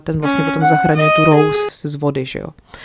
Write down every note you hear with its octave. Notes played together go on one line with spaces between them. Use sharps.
C#4
F#5
D#5
G#4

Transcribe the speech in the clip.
ten vlastně potom zachraňuje tu Rose z vody, že jo.